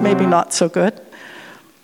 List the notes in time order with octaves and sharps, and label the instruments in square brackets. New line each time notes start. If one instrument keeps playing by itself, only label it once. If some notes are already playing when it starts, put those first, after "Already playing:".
Already playing: [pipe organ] C3 F#3 C4